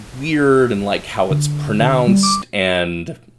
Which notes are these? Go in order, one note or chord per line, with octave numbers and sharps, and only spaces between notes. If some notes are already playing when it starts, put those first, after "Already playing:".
D3
D3
G3
D6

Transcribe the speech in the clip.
weird and like how it's pronounced and